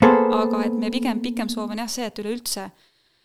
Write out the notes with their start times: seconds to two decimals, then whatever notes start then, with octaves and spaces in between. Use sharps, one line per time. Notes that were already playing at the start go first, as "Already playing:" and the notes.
0.02 A#3 B3 G#4 A4 C5